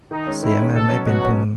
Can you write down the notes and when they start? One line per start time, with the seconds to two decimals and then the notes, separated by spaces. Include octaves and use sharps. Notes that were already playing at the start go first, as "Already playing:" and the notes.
0.11 D#3 D#4
0.27 G#3 C#4
0.42 D#3 E4
0.58 G#3 C#4
0.75 B2 A4
0.90 F#3 C#4
1.06 B2 F#4
1.21 F#3 C#4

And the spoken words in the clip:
เสียงอันไม่เป็นพึง